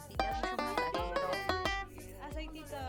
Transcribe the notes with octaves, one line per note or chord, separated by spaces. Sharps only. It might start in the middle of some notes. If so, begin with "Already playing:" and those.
G5
F#4
D4
B4
F3
C#5
G4
F#4
G4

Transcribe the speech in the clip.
Si te haces un masajito. Aceitito, aceitito.